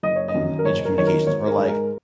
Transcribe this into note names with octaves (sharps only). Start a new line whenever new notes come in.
F#1 D#5
C#5
D#5
F#2 D#3 F#3
A#4
F#1 C#5
A#4
F#2 D#3 F#3 C#5
A#4
G#1 C#5
A#4
G#2 G#3
A#4